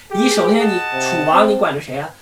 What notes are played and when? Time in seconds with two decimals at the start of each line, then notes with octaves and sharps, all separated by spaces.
0.12 G4 G#4
0.59 D#5 F#5 A5
0.93 C3
1.33 C4